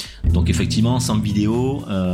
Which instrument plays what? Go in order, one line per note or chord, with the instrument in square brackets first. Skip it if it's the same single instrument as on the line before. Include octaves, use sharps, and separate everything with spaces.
[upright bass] E2 A#2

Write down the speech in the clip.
Donc effectivement, sans vidéo,